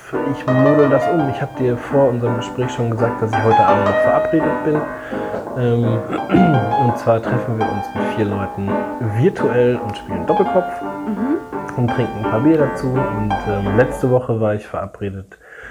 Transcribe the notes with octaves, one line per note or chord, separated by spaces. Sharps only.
D#3 B3 D4
G#2 D#5
D#5
D5
D5
D#3 B3 D4 D#5
F5
G#2 G5
D#3 B3 D4
C2
B2 G3 B3 D4
C2
B2 G3 B3 D4
C2 G5
G#5
B2 G3 B3 D4 D5
D#5
C2
B2 G3 B3 D4
G#1
G#2 D#3 G#3 C4
G#1
G#2 D#3 G#3 C4
G#1 G5
F5
G#2 D#3 G#3 C4 G5
G#5
G#1
G#2 D#3 G#3 C4
B1 G5
B2 G#3 D4
B1
B2 G#3 D4
B1
B2 G#3 D4
B1
B2 G#3 D4
G#5
G5
F2 F5
D3 G3 D4
F2
D3 G3 D4
F2 G5
D3 G3 D4
F2
D3 G3 D4
G1 G5
F2 D3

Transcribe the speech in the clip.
ich model das um. Ich habe dir vor unserem Gespräch schon gesagt, dass ich heute Abend noch verabredet bin. Ähm, und zwar treffen wir uns mit vier Leuten virtuell und spielen Doppelkopf. mhm. und trinken ein paar Bier dazu. Und ähm, letzte Woche war ich verabredet